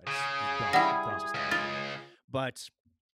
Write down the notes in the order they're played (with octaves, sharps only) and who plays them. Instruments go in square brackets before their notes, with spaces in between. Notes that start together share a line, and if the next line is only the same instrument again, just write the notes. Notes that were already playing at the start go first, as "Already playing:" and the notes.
[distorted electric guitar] C#3 [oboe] G#4
[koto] G3 E4 [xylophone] F#5 A#6
[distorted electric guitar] C#2
[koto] F4 [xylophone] A6